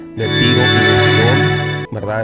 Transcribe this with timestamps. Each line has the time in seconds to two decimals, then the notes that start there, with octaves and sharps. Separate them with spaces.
0.19 G#2 D3 E4 F#4 F#5 A6